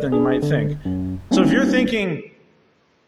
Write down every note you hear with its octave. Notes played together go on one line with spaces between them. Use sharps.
D4 G#4
D3
F#2
G3 A#3 C4 C#4 D#4 E4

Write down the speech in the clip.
than you might think. So if you're thinking,